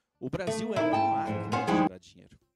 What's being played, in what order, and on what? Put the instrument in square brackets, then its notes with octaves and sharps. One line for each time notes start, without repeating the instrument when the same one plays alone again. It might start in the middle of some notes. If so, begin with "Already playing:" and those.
[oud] A3
[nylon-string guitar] D#3 [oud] E4
[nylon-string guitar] G#2 G5 A5
F2 G#2 E3
[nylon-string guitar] B3 F5 F#5 [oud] C#4 C5
[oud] D#2 G3 G#3 [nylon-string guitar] F3 E4